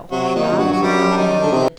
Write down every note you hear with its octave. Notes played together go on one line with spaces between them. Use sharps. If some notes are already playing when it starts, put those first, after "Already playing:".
C3 F#3 F#4
A#2 D#3 D#4
F#2
G2 F#3 F#4
F#4
F#2 G3 G4
D4
D#3 D#4
D3 D4
C3 D#3 D#4